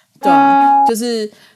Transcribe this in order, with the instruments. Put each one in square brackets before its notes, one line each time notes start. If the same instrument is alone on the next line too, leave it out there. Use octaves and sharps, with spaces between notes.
[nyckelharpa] C#4 [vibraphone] G#5